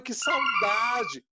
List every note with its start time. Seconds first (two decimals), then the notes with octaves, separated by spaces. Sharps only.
0.22 F6
0.30 C6
0.38 C#6
0.46 F6
0.54 D6